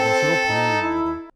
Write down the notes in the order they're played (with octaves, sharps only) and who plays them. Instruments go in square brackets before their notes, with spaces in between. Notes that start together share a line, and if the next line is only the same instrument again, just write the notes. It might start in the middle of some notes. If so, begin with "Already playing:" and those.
Already playing: [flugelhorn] C4 [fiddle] A4
[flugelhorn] D#4
E4